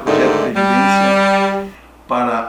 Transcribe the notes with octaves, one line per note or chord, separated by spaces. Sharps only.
G#2 D3 D#3 A3 D5
G3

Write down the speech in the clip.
o projeto de previdência para